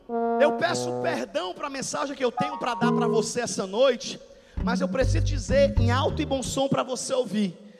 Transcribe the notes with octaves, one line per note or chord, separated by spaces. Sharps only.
A#3
B2
F#5 G#5 D#6
A#5 C#6
E3 A#3 G#4 A#4 B5 C6
F#3 G3
G1
A1 G#3
G2 D3
D#2
D#3 E3